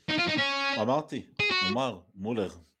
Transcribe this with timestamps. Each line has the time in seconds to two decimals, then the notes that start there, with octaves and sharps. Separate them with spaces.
0.10 D#4
0.19 F4
0.29 D#4
0.38 C#4
1.40 G#4
1.51 F#4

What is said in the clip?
אמרתי, אומר, מולר,